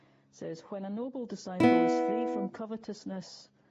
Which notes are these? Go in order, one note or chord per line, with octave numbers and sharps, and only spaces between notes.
B3 E4